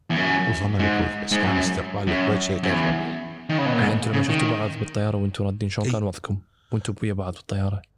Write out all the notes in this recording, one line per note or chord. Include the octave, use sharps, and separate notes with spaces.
E2
F#2
G#2
G#2
F#2
F#2
F#2
E2
D#3
C#3
B2
A#2
G#2
C#3
D#3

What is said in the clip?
وصلنا الكويت بس كان استقبال الكويت شيء غير طبيعي الحين أنتم لما شفتوا بعض بالطيارة وأنتم رادين شلون. كان وضعكم؟ وأنتم ويا بعض بالطيارة؟